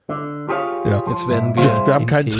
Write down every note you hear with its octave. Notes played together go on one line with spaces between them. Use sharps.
D3
F4 G4 G#4 A#4 C#5 F5
F3
G#2 B2 E4
C2 B2 E4 G#4 C5 F5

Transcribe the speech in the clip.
Ja. Jetzt werden wir. Wir, wir haben in keinen Themen.